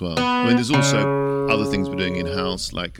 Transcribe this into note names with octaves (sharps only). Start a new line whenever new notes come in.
B3
C#3